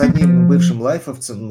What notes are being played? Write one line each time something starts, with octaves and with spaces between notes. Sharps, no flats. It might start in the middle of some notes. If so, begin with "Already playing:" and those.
B3
F3
D#3
F3